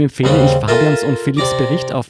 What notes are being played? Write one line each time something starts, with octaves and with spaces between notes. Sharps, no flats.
D#2 C#3 G3 C4 F#5
F4 A4 A#4 E5 G#5
C3 D5 A#5 D6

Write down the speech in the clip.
empfehle ich Fabians und Philipps Bericht auf